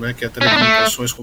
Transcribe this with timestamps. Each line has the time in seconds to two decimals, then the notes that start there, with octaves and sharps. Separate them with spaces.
0.41 C#4
0.46 A3
0.51 D#4
0.56 D4
0.61 A3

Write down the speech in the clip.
né, que é telecomunicações, com